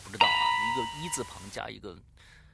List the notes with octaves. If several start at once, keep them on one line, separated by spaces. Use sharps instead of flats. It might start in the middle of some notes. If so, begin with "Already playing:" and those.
A#5 B5